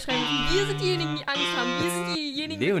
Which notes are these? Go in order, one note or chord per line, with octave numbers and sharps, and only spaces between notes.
D#3
D3
F3